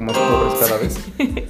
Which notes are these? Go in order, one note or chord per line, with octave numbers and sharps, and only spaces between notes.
A#4
C3 D#3 C5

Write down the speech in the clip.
más pobres cada vez.